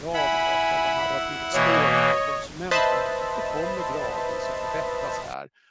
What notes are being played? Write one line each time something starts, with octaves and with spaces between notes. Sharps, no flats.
E4 E5 F#5 G#5 B5
B2 E3 A#3 C#5 D#5
B4 C5 D#5 E5 A5 B5